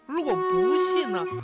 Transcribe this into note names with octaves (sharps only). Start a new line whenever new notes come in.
F#4